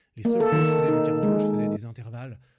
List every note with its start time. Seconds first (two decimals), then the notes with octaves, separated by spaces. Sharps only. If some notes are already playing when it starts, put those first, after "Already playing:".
0.25 A#3
0.40 A4
0.52 D#3
0.88 D#4
1.23 G#3